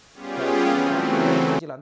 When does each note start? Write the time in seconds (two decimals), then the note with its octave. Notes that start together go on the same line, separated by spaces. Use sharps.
0.14 G3 B3 C#4 F4 G4 G#4
0.67 C#3 E3 F#3 A3 C4